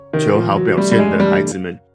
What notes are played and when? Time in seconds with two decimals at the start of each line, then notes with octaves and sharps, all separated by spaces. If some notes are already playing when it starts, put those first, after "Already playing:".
0.13 C3 D#3
0.35 F3
0.46 E3
0.56 F#3
0.78 G3 A3
0.91 G3
0.99 G#3
1.09 D4
1.20 G3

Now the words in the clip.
求好表现的孩子们，